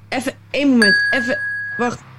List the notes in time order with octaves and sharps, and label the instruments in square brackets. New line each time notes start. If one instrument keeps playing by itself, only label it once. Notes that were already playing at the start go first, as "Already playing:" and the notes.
[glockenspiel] G#6